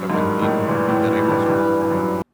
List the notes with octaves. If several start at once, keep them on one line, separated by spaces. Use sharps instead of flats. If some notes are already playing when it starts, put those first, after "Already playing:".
Already playing: F#2
G#2
G2 D#3
A2 D#3
A#2 E3
A2
G#2
G2
G2
G2
F#2